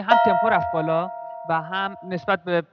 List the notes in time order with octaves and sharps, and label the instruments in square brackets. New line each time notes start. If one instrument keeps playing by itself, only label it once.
[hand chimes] E5 F5 A#5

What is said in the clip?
هم تمپو رفت بالا و هم نسبت به